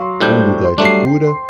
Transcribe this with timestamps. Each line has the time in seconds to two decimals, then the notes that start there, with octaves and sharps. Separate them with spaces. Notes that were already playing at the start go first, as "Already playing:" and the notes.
Already playing: F#3
0.20 A2 G3 D4
0.78 F#3 G3 A3 D4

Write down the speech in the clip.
um lugar de cura